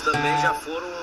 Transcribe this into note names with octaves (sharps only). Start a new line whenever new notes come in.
D3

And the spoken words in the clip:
também já foram